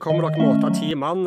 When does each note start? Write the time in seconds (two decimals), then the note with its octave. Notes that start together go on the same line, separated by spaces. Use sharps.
0.10 D#3 D#5
0.35 D#5
0.40 A3 C#4 E5
0.70 F#3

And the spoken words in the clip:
Kommer dere med åtte-ti mann?